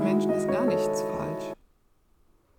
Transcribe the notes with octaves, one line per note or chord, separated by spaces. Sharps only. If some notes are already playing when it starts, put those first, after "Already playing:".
Already playing: D#3 G#3 E4
F#4
D#5
C#5
A4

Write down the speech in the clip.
Menschen ist gar nichts falsch.